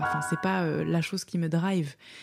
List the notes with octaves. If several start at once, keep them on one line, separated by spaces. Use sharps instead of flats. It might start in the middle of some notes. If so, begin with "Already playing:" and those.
F#5 B5 C#6 F6 F#6 G#6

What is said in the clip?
Enfin, c'est pas la chose qui me drive.